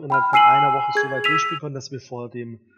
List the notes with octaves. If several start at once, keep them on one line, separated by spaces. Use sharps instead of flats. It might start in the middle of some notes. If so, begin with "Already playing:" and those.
G5 B5 F6
G#5 E6 C7 D#7 F#7
G#4 G#6
E6 B6 D#7 F7